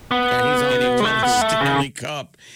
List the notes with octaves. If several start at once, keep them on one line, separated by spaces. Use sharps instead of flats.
B3
G#3
A3
B3
A3
C#3